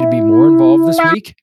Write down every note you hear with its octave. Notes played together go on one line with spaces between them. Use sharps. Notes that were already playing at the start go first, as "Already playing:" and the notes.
Already playing: E4
E4